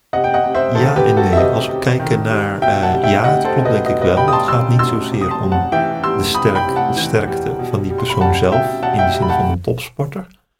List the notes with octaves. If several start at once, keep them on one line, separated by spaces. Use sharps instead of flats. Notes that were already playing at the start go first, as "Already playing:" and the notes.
C3 D#5 F#5
G5
D#5 F#5
C3
C5 E5
D#3 A4 C5
G4 B4
G3
F#4 A4
E5
C3 B4 D#5
C3
D#3
G3
B2 E5 G5
F#5 A5
G3
E5 G5
G3 D#5 F#5
A4 C5
B2
B4 D#5
B2 B4 D#5
B4 D#5
G3 G5 B5
D#6
A5 C6
G3 C6 E6
B2 C6 E6
C3
D#6
A5 C6
C3
F#5 A5
E3 E5 G5
G3 C6 E6
C3 B5 D#6
G5 B5
C3
F#5 A5
E3
G3
B2
G3
C6
B5
G3 F#5 A5
B2 E5 G5
B2 F#5 A5
E5 G5
G3
B5
F#5 A5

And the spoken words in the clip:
Ja en nee. Als we kijken naar, ja, het klopt denk ik wel. Het gaat niet zozeer om de, sterk, de sterkte van die persoon zelf, in de zin van een topsporter.